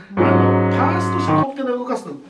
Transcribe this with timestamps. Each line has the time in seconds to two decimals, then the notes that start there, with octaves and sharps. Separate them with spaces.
0.17 G#2 F#3 C#4
1.28 D#3